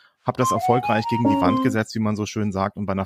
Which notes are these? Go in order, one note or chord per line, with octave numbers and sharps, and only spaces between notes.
C6
F5
F#5
G#5
A#5
C#4 A#5
C4 C6